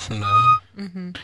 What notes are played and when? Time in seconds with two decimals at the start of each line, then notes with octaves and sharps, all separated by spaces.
0.23 D#6